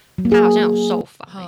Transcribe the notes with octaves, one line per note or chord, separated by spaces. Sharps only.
F#3
A#3
G#4